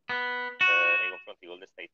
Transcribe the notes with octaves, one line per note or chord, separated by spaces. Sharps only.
B3
F#4